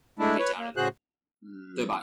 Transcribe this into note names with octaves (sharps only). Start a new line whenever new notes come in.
G#3 A3 D4 E4
B4 C#5
A#3
A2 C#3 F#4 G#4 C5 F#6